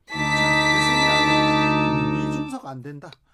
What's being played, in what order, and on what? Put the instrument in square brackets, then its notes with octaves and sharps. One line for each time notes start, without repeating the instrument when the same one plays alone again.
[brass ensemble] D2 D#4 [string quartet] A5 D6 E6 [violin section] B6